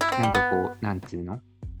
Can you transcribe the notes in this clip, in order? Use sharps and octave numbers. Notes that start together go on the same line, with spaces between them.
E4
C4
G3
B3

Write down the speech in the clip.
なんかこうなんていうの？